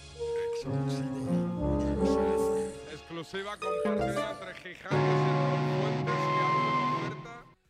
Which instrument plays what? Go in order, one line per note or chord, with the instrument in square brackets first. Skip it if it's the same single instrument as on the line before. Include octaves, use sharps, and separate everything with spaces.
[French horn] A#4
[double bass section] C#3 [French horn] C4
[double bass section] A#2 F3
[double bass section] C#2 [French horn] D4
[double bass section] G3 C#4 [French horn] A4
[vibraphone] A4 B4 D5 [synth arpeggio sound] D#6
[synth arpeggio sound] G#3
C2 F5
[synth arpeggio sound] D4 D5 [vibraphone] E5
[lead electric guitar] G#2 B2 [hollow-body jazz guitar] D3 [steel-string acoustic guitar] F#3 C#4 F4
[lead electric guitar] E2 B2 [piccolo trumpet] C6